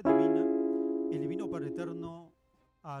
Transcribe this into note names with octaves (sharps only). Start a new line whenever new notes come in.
C#4 E4 F4 G#4